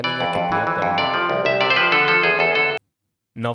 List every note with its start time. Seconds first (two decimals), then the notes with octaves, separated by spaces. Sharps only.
0.04 E3 D5
0.21 F2
0.35 F2
0.52 E3
0.67 E3
0.82 F2
0.98 C3 D5
1.14 F3
1.29 C2
1.45 C2 E5
1.61 C3 D5
1.70 C5
1.76 F3 B4
1.92 D3 A4
2.08 F3 A4
2.23 E2 G#4
2.39 E2 A4
2.55 D3 A4